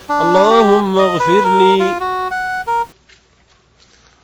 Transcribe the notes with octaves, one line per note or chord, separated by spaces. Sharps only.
D4
G4
D#5
B4
A#4
F4
F#4
F#5
A#4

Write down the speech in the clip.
اللهم اغفر لي.